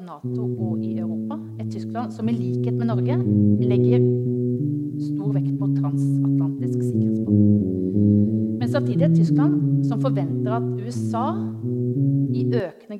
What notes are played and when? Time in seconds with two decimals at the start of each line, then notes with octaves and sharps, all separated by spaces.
0.24 B2
0.58 A2
1.58 A2
2.24 B2
2.91 B2
3.25 G#2
3.59 B2
4.26 B2
4.59 D3
4.93 D3
5.25 C#3
5.59 C#3
5.93 C#3
6.59 B2
6.93 A2
7.27 G#2
7.61 F#2
7.93 G#2
8.27 A2
8.61 B2
8.95 E3
9.28 D3
9.61 C#3
9.95 C#3
10.28 B2
10.95 A2
11.62 B2
11.95 C#3
12.29 B2